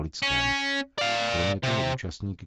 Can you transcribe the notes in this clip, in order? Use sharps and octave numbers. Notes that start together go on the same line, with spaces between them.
C#4
D5 F5
C3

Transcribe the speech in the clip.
lidském. Kromě toho účastníky